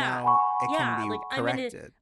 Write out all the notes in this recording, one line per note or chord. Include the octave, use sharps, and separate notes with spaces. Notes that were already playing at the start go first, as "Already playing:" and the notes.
F#5 G#5 B5 C#6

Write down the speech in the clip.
now it can be I'm gonna corrected.